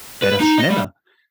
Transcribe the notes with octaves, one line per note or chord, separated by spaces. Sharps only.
B4
D#4
D#5
G3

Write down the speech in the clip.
wäre das schneller.